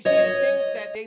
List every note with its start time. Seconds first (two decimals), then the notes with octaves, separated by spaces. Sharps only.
0.05 C#5 D#5